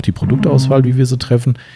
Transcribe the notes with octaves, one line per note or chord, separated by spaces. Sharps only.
D3
G#3
C4
G#3
C3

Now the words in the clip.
die Produktauswahl, wie wir sie treffen,